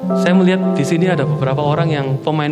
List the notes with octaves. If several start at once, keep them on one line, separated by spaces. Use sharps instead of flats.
F#3
E3
D#3
D3
C#3
C#3
D3
D3
C#3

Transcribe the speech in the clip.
saya melihat di sini ada beberapa orang yang pemain